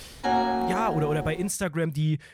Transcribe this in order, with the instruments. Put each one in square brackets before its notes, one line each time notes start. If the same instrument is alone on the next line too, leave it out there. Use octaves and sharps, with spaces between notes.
[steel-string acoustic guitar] A2 A#3 C#4 F#4 G#5 A#5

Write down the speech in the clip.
ja, oder, oder bei Instagram die,